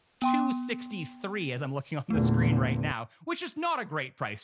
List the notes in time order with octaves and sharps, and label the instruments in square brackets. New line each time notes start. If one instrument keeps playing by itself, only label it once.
[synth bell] B3 G5 C6
[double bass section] E2 A#2 D3 [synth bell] A3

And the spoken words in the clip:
263 as I'm looking on the screen right now, which is not a great price